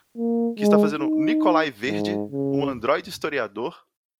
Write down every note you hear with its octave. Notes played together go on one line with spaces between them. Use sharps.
A#3
G#3
D#4
G#2
C#3